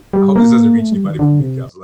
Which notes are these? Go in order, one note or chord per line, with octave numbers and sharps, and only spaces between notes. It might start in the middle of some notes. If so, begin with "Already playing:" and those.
G3
A#3
A3
G3
D#3
D3
C3